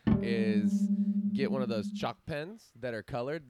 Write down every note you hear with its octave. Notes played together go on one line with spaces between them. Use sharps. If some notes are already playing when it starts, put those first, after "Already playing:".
G3 G#3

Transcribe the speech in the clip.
is get one of those chalk pens that are colored.